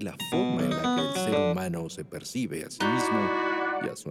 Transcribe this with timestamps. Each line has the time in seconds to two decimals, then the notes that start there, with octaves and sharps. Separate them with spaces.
0.20 A#5
0.32 B2
0.59 B1
0.71 D#4
0.84 B3
0.98 C#4
1.15 F#3
1.33 D3
2.80 D#4 E4 F#4 D5 F#5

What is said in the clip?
la forma en la que el ser humano se percibe a sí mismo y a su